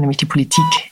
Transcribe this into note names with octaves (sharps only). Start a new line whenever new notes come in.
B5